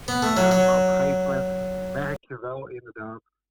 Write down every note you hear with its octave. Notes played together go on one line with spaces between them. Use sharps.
B3
A3
F#3
F#3